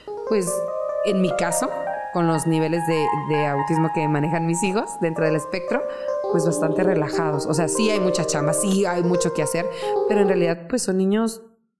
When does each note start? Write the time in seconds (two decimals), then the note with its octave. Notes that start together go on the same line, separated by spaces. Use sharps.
0.08 G#4
0.17 A#4
0.27 C5
0.47 D5
0.68 D#5
0.89 D5
1.09 D#5
1.31 F5
1.51 A#5
1.72 A#5
1.87 G5
1.93 G#5
2.35 A#5
2.76 G#5
2.91 C6
2.97 A#5
3.08 A#5
3.18 C6
3.34 G#5
3.38 A#5
3.59 A#5
3.68 G#5
3.76 A#5
5.16 D5
5.25 C5
5.68 D5
6.08 C5
6.24 G4
6.29 G#4
6.50 D4
6.71 D#4
6.91 D#4
7.13 G4
7.33 A#4
7.54 A#4
7.75 C5
7.96 D5
8.16 D#5
8.38 D5
8.58 C5
8.86 C5
9.04 A#4
9.14 C5
9.42 A#4
9.82 G#4
9.96 G4
10.09 G#4
10.25 G4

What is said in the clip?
pues en mi caso, con los niveles de, de autismo que manejan mis hijos dentro del espectro, pues bastante relajados. O sea, sí hay mucha chamba, sí hay mucho que hacer, pero en realidad pues son niños